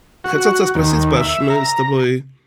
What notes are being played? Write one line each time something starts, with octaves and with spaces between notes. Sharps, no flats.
F#4
D#2
E5
A#5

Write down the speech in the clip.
Хотел тебя спросить, Паш, мы с тобой